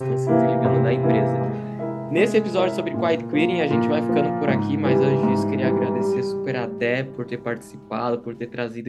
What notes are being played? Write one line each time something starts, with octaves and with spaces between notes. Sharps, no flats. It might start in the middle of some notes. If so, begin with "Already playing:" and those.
Already playing: C3
E3 A#3 E4
C3
E3 A#3 E4
G#3
E4 A#4 E5
G#3
E4 A#4 E5
A#2
F3 A#3
A#2
F3 A#3
G#2
E3 G3
G#2
E3 G3
G3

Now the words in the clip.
estão se desligando da empresa. Nesse episódio sobre Quiet Quitting, a gente vai ficando por aqui, mas antes disso, queria agradecer super a Deb por ter participado, por ter trazido